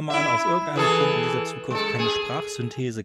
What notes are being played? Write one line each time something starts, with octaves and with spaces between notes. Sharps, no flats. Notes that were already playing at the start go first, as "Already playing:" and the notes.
E4 E5
E3 G#4 A4
G#3 A4
G#4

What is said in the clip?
man aus irgendeinem Grund in dieser Zukunft keine Sprachsynthese